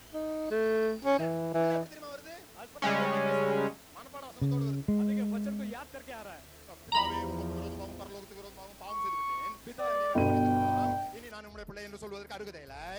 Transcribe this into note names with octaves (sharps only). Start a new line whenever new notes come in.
D#4
A3
C#4
E3
E3
C#3 G3 G#3 C#4
C#3
G#3
E2 F3 A#5 B5
C#6
D5
G1 B2 G5 D#7